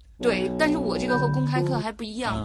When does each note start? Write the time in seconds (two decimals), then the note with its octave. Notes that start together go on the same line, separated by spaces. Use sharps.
0.20 B1
1.08 D3 B5 G6
1.56 F3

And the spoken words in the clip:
对，但是我这个和公开课还不一样。